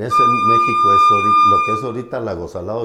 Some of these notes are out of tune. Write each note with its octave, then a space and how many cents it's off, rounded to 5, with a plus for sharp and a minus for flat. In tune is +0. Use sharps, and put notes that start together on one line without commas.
D6 +45